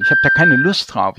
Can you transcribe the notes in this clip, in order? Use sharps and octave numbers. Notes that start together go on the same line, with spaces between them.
G6